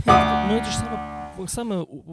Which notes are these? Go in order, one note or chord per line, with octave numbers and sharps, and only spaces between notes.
D2 F#5 D6 D#6